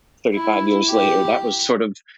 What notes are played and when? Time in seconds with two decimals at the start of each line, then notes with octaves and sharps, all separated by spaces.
0.35 E4
0.90 G4